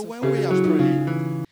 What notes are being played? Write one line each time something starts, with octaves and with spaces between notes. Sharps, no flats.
C#3 G4 A4
F#4 G#4
F#3 E4 F#4
D#4 F4
C#3 D#4 F4
E3